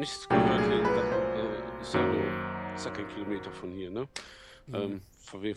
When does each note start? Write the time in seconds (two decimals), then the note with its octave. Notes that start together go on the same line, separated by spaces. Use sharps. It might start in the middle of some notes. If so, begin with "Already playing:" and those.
Already playing: G4
0.30 C2 A#2 F#3 A3 D4 G4
0.58 G#4
0.85 B4
1.12 C5
1.94 F#2 D#3 F#3 A#3